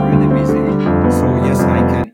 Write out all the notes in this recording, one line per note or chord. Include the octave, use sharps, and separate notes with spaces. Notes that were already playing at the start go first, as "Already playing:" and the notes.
Already playing: D2 D3 G3 C4 F5 G5
D2
C4
D3
G3
F2
B3
C3
G3
F2
B3